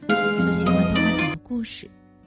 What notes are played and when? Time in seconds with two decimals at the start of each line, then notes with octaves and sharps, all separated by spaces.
0.09 G#3 F5
0.38 F2
0.66 F2 D#5
0.95 D#4 D5
1.18 F4